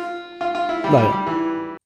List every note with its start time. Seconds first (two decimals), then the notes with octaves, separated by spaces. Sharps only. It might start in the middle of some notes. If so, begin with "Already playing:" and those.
Already playing: F4
0.41 F4
0.55 F4
0.69 E4
0.84 G3
0.98 G3
1.12 G3
1.27 E3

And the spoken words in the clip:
Naja.